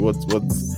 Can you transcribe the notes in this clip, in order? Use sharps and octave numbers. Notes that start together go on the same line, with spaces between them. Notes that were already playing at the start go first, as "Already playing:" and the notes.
Already playing: C#2 C#3 E3
C#3 F#3 B3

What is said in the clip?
What what